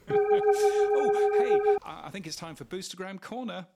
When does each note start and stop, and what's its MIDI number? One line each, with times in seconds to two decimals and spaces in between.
0.10 1.77 68
0.10 1.77 79